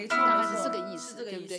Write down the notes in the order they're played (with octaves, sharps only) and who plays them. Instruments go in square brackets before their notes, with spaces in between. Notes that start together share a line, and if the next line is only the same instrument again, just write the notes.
[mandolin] B3 E4 F6